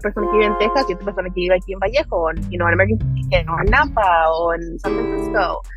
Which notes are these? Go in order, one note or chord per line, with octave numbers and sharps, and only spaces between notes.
F4 G#4 C5 C6
A#2
G2
C3
D#3
C#4
D2 D3 E4 G4 G#4 E5